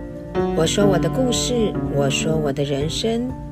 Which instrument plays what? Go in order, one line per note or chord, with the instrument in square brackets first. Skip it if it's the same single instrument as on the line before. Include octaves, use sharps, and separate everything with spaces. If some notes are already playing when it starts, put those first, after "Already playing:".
Already playing: [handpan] D4
D#3
[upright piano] F#3 [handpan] F4
[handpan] B3
[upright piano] D3 [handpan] F#3
[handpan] D4
D4
B3
[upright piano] C#3 [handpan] F#4
[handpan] A3
A3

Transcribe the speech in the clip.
我说我的故事，我说我的人生，